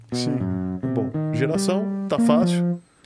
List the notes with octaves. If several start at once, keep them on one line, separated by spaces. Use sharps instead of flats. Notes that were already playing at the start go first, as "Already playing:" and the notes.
B2
F#2
C3
D#3
G3
A#3
F3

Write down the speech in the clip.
Sim. Bom, geração tá fácil,